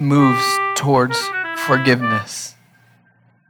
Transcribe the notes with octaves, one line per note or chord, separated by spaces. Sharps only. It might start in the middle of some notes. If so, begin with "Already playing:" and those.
G4
A#4
G4
F#4
E4
E4
D5